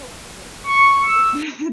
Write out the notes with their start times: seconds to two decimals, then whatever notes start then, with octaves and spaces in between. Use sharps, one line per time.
0.67 C#6
1.04 E6